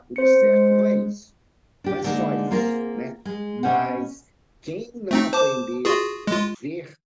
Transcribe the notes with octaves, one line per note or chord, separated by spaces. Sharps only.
C4 C5 C#7
G#3
D4 G4
D3 G#3 A#3 D#4
A#3 C4 F4 G#4 A#4
G#3
B2 C#4 C5 F#5
A3 C4 D#4
C5 A5 D6
F4 F#4 G#4
G#3 F4